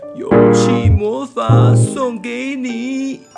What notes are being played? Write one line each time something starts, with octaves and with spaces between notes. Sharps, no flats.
A#2 G3 A#3 D4 G#4
G2
F2
A#2 D#3 G#3 C4 G4